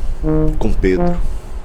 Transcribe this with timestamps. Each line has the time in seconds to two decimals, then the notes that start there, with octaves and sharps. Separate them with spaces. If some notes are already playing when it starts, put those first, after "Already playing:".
0.24 D#3
0.97 F3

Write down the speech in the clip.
com Pedro,